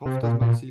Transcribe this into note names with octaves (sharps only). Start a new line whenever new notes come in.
C3
A#2
A#2